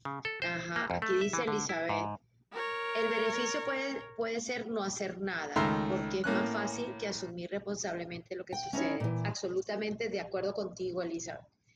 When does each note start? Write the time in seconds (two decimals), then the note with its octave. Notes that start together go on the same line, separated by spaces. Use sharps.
0.05 C#3
0.25 A4
0.42 C5
0.76 A#3
0.90 F2
1.02 A3
1.21 E5
1.33 E3
1.48 D3
1.69 E4
1.89 G#2
2.53 A#4 C#5
5.56 C#2 D#3 A3 E5 A#5 C6
6.24 A2 A#3 C#4 F#6
8.53 G5
8.73 C#4 D#4 E4 C#5
9.00 A#2 E3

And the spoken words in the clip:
Ajá, aquí dice Elizabeth, el beneficio puede, puede ser no hacer nada, porque es más fácil que asumir responsablemente lo que sucede. Absolutamente de acuerdo contigo, Elizabeth.